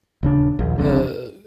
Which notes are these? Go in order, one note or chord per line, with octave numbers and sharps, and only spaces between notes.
D#1 C#3 D4
A#1 D#2
F#1 C2 F2 D3